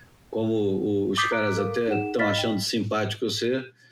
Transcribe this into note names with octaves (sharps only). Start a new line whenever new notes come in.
D6 D#6 G6 A6 B6 C7
A#5 D6 F#6 D7
A4 A#4 F5 D6
D#4 G#4 F#5 E7
D#5 F5 B5 F6 A6 B6
G5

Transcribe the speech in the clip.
Como o, os caras até estão achando simpático ser,